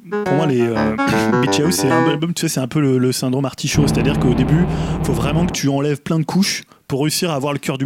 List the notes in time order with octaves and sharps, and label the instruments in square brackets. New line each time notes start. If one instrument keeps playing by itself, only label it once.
[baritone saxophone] G#3
F#3
A#2
D2
C#4
A2
B2
G2
F2
G2
E3
[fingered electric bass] D1 A1 D#3 A3